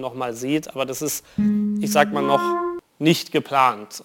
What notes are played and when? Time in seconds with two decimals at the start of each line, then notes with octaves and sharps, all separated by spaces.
1.38 G#3
2.16 F4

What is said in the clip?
noch mal sieht, aber das ist, ich sag mal, noch nicht geplant.